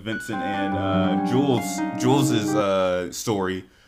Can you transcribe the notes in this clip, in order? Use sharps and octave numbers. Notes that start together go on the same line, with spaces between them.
F#6
C4
D4
G2
F#3
G3
C#4
F5
D#4
C#3
G4